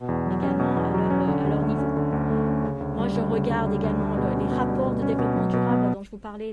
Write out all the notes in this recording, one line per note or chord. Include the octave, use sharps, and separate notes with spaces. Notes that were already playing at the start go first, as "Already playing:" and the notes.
Already playing: B2
E2
F#3
C#4
B2
E2
F#3
C#4
D3
D2
A3
C#4
D3
D2
A3
C#4
C#3
D2
G3
D2
C#3
D2
G3
D2
G3
B2
C#4
B2
G3
B2
C#4
B2
F#3
B2
B3